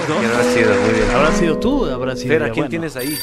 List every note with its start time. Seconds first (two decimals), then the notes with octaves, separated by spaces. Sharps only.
0.14 A3
0.35 E3 B3 B4 D#5
1.14 F#3 G#3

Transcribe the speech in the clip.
dos. Habrá sido, muy bien. ¿Habrá sido tú? ¿Habrá quién Bueno. tienes ahí?